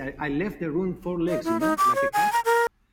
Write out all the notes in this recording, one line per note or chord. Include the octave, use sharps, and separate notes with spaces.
D#5
E4
D#4
D6
C#5
G#5
A#5
A#4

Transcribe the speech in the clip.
I, I left the room four legs, you know, like a cat.